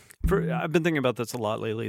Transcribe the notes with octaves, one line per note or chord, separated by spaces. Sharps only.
E3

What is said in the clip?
for I've been thinking about this a lot lately.